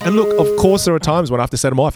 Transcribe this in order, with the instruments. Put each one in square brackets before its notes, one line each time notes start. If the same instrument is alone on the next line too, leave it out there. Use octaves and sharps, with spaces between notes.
[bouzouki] G#3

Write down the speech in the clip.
And look, of course, there are times when I have to say to my wife,